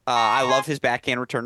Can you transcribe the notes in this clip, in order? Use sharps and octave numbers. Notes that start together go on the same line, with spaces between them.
A#5 C#6
A#5
G#5 C6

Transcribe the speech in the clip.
Uh, I love his backhand return